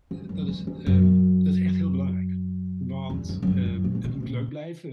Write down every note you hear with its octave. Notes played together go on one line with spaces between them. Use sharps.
E2
F#2
E2
E2
F#2
E2
F#2
F#2
G2
F#2
A#2
A#2
B2
A#2